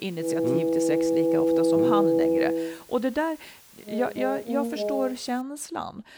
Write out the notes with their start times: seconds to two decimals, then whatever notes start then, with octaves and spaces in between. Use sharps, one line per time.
0.20 E3
3.85 G#3
4.16 G#3
4.46 A#3
4.76 G#3